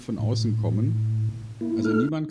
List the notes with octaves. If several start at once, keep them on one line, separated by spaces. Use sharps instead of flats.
A2
A#3 E4
D#4 A4 F6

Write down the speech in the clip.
von außen kommen. Also niemand